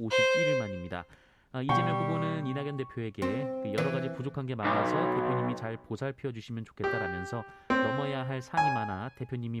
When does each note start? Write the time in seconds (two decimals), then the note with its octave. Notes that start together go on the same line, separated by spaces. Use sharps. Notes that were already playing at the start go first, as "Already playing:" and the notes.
0.11 C5
1.69 B2 G3 G5 C#6
3.22 C4
3.78 E3
4.65 B1
6.84 G4
7.70 C4
8.57 G#5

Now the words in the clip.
51일 만입니다. 어, 이재명 후보는 이낙연 대표에게 그 여러 가지 부족한 게 많아서 대표님이 잘 보살펴 주시면 좋겠다라면서 넘어야 할 산이 많아 대표님이